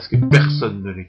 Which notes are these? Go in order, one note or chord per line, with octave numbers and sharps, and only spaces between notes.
B2
C4
D3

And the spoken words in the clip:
ce que personne ne les